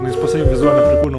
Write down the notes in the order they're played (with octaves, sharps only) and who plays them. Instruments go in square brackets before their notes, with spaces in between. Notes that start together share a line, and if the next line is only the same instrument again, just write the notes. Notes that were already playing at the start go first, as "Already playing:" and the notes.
Already playing: [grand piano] F#4
[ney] A4
A#4
C5
A#4
[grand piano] D4 [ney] A4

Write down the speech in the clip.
но из последнего визуально прикольно